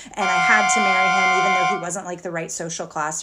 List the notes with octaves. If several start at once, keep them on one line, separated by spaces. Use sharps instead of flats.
F5 F#5 C6 D6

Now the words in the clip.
and i had to marry him even though he wasn't like the right social class